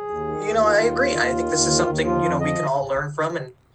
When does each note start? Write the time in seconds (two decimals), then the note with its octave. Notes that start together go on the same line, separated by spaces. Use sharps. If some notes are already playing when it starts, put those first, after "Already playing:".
Already playing: G#4
0.10 D#2
0.27 D#3
0.46 D#2
0.63 D#3 F4
0.81 D#2
0.99 D#3
1.17 D#2
1.35 D#3
1.53 D#2
1.70 D#3
1.87 D#2
2.05 F3 F4
2.24 F2
2.41 F3 D#5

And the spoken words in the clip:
you know, I agree. I think this is something you know we can all learn from and